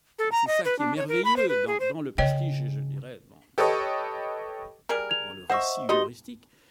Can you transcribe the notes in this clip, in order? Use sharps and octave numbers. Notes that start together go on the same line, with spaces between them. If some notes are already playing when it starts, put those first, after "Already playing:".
A4
A#5
D#5
B4
D4
C#5
A#4
B5
C5
B4
G#4
C5
C#3 C#5 D#5 G5
G4 A4 B4 C#5 D#5
G3 G#4 A#4
G#6 F7
C5 D#5 E5 F#5 C#6
B3 D#4 F#4 G4 D#5 C6